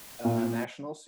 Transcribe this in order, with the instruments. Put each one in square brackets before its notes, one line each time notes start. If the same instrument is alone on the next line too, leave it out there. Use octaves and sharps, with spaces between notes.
[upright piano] A#2